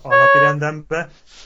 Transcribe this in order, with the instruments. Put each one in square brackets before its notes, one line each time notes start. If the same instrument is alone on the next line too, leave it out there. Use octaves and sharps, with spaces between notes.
[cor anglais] C#5